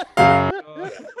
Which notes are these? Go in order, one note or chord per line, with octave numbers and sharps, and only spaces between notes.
F#2 C#3 F#3 F5